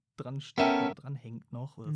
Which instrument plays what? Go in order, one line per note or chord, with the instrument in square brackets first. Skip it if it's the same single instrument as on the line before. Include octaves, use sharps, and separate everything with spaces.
[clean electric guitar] B3 C#4 A4 [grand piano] A#4 E5 G5